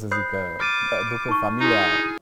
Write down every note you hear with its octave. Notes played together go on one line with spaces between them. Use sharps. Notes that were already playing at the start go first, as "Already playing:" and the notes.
C5 B5 D#6 G6 C7
D6 F6 A6 D#7
D#4 C#6
D#4 E4 F#4 G#4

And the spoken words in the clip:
să zic că după familia